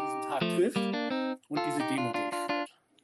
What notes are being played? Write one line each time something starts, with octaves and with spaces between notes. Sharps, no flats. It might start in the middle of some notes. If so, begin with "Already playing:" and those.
Already playing: D#4 G4
F3 A3
G3 A#3
A#3 D4
C4 D#4
F4 A4
D#4 G4
D4 F4
D4 F4
D4 F4
D4 F4